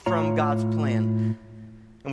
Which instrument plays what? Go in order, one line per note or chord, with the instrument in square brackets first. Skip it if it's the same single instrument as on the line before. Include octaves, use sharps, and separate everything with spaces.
[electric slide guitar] A2 F4 C#5 A#5